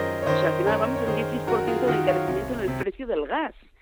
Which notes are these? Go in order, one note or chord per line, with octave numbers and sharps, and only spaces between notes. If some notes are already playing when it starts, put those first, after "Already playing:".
Already playing: F#2 D#3 F4 G#4 A#4 C5 C#5 D#5
C#5
D#3 C5 D#5
F#2 A#4 C#5
C#5
D#3 G#4 C5
F#2 F#4 A#4
F4 G#4
D#3 D#4 F#4
C#5 F5
C2
C3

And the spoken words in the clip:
O sea, al final vamos a un 16% de encarecimiento en el precio del gas.